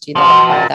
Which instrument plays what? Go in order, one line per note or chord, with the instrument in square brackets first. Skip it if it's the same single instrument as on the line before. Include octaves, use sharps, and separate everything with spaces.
[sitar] B2 [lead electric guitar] F3
[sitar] A#2